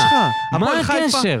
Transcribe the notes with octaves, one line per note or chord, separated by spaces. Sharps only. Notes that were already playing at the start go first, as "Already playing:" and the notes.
Already playing: A5